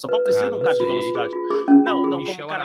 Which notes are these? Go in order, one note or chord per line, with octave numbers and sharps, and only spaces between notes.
B4
B4
G#4
B4
F4
F4
G#4
F4
G#4
C#4
F4
G#4